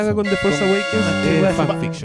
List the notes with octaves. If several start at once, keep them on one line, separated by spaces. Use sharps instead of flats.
C#5 F5 B6
G2
E3